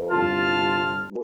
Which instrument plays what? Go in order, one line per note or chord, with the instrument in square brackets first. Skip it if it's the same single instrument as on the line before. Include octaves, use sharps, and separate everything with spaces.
[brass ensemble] G1 C2 A5 [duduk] F4 [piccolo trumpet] F6